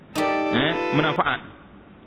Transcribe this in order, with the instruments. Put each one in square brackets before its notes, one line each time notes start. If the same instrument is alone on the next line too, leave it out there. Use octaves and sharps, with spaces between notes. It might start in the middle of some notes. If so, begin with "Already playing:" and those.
[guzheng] D#4 G4 [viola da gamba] A4 D5
[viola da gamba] F4 A4 B4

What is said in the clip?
Eh, manfaat.